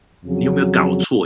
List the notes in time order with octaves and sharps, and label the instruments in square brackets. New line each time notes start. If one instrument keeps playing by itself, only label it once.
[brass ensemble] F2 C#3 F#3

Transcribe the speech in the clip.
你有没有搞错？